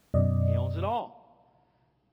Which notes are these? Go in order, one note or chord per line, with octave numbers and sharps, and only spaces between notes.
F#2 B2 D5 D#5